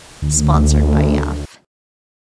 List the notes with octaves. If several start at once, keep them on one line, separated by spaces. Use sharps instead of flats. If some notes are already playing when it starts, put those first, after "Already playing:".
D2